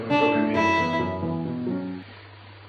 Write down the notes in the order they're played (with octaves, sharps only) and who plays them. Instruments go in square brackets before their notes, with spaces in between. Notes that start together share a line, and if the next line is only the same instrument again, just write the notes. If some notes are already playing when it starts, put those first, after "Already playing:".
[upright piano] D3 [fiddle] D4
[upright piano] A3 D4 A4
[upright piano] F#2 [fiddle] E4
[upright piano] E3 B3
F#2
E3 B3
B2
F#3 C#4